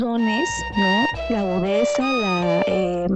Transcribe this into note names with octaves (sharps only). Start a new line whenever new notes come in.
A#5
A#5
E5
D5
D#6
D5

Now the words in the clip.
dones, ¿no? La agudeza, la, eh,